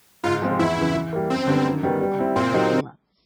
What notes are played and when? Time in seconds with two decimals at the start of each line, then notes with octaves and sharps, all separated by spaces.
0.24 G#2 F4
0.42 F3 G#3 C4 F4
0.59 E2 E4
0.77 C#3 E3
0.95 E3
1.13 G3 A#3
1.30 F#2 C4
1.47 D3 G3 B3
1.65 F#2
1.83 D#3 G3 B3
2.01 G3
2.19 C4 E4
2.36 A#2 C4
2.53 F#3 A#3 D#4 G4